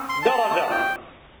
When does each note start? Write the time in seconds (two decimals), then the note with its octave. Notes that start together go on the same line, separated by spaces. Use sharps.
0.09 C6
0.22 A5
0.71 G5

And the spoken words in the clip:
درجة